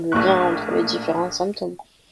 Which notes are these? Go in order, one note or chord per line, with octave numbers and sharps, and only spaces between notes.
A#1 A2 A#3 D4 C#6 F#6